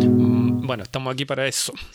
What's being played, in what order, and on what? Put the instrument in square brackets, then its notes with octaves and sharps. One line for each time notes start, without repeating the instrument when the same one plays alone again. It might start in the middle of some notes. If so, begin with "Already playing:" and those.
Already playing: [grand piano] G#2 B2